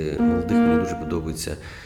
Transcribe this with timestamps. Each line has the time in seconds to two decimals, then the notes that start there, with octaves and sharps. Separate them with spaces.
0.18 A#3
0.50 A#3